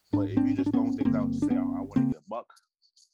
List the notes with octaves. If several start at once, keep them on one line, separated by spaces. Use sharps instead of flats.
A1 G#2 D4
C4 D4
C#4
D4
B3 C#4
C#4
G1 G2 D3 A#3 C4
D4
B3 C#4
C#3 A#3 C4